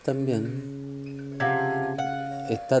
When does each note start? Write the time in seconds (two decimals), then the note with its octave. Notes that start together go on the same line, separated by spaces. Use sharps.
0.14 C#3
1.40 C3 F3 F5 F#5 G#6
1.98 F5 F#5